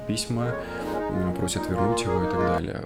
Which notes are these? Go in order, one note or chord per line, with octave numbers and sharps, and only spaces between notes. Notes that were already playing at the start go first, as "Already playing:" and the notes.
Already playing: G#3
F2
A#4
A#2 C#5
A#4
C#4
G#3 D#4
C#4
D#4
A#2 F4
C#4
A#2
D#4
A#3 F4
F4
A#3 G#4
D#4
G#3 F4